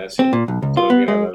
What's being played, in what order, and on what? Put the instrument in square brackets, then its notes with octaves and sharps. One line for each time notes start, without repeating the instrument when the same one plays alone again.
[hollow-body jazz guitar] C4
A#2
B1
C#2
F4
B3
G#3